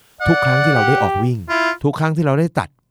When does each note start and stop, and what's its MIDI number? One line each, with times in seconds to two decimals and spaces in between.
0.21 0.74 74
0.21 1.00 78
0.75 1.24 67
1.49 1.70 64
1.49 1.71 65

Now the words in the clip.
ทุกครั้งที่เราได้ออกวิ่งทุกครั้งที่เราได้ตัด